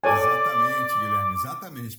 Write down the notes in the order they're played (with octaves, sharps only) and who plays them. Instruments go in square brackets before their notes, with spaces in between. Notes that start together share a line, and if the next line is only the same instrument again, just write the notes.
[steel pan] A4 C#5 G#5 [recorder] D5 [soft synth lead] D6